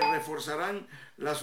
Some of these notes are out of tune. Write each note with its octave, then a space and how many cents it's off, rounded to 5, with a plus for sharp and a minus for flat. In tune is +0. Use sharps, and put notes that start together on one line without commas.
A5 +0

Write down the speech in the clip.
reforzarán las